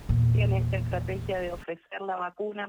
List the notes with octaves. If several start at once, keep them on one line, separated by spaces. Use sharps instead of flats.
E2 A#2